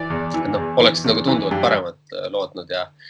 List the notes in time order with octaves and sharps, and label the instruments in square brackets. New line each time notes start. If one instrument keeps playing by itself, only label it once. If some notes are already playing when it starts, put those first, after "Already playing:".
Already playing: [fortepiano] E3 D5
E2
E3
E2
E3
E2
E3
G2